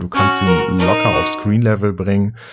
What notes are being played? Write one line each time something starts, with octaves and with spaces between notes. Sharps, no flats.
C#4 F#4
A#4
D#4 A#4
F#4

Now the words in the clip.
Du kannst ihn locker auf Screen-Level bringen.